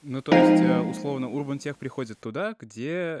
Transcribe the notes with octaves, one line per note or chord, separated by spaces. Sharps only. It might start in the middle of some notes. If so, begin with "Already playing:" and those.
F3 G#3 A#3 C4 D#4